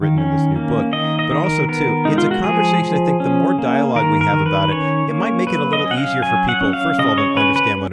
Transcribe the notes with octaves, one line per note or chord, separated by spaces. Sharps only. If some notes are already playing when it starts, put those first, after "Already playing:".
Already playing: D#3 F5
C#4
A#3
D#3 D#5
D#5
D#3
A#4
B3 A#4
G#3 D#4
F4
F#4
F3 G#4
F3
C#4
A#3
D#3 A#4
A#4
D#3
B4
C#4 C#5
A#3
F#3 B4
D#5
C#4
F#5
F5
F#3 G#5
F#5
C#4
F5
C#3 D#5
C#5
C#4 B4
B4